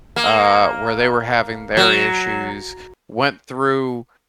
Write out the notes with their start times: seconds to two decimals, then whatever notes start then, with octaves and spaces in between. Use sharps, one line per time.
0.16 A#3
1.77 F#3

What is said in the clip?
uh, where they were having their issues, went through,